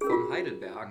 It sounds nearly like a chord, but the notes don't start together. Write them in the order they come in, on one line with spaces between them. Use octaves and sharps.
G#4 C#4 A#4 F#4 F4